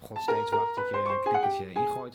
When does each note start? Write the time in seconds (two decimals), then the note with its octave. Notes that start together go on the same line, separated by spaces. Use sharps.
0.16 A5
0.28 A#4 A#5
0.52 A#4 A#5
0.77 B4 B5
0.93 C5 C6
1.06 C#6
1.09 C5 C6
1.26 G#4 G#5
1.34 F#5
1.43 G4 G5
1.76 G#4 G#5